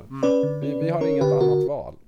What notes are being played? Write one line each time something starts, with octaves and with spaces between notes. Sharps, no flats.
C#4 B4 D5
D3
C#4
D3
C#4 A#4 C#5
D3 G4 B4
D3 F#4 A#4